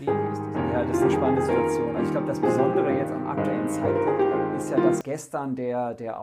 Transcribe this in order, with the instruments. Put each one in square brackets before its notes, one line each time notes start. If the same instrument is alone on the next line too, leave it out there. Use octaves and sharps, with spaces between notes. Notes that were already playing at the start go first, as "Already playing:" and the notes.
[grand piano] G#2 D#3 G3 [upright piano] G#4
[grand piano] F2 C3 D#3 A#3 C#4
[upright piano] F4
[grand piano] F2 D#3 G3 [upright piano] G4
[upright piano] G#4
G#4
G#4
[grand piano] D#3 A#3 C#4 F4 [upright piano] A#4
[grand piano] D#3 G3 A#3 C#4 F4
[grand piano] A#2 F3 G#3 C4 [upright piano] G#4
[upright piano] G4
G4
[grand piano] G2 D#3 G3 C4
G2 D#3 G#3 C4 D#4
[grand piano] G2 G3 C4 F4 [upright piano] A#4
[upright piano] A#4
G#4
G4
[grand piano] D#3 G#3 C4 F4
[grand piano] D#3 G3 A#3 [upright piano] F4